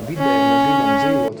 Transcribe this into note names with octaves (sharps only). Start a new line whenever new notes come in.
C#4